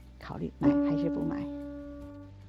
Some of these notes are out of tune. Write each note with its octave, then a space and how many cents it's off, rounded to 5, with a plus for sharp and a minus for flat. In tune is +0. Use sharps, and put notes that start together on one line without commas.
D4 -40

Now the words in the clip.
考虑买还是不买。